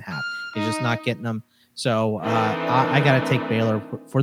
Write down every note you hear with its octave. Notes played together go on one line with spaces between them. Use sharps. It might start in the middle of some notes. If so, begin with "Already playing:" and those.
F6
D#4
D#3 E3 A3 C4 D4 D#4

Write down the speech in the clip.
half. He's just not getting them. So uh, I, I got to take Baylor for,